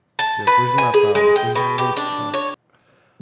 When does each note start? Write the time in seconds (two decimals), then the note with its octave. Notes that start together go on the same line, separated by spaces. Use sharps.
0.19 A5
0.47 B4
0.78 G#5
0.94 G#4
1.15 G#3
1.36 G5
1.55 B2
1.78 G4
1.97 D4
2.34 C#5